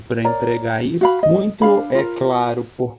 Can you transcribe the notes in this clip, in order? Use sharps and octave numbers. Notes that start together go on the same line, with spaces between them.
A#4 C#5 D5 A#5
F#4 F5 B5
D#5
D4 F4 F5 B5
F4 A#4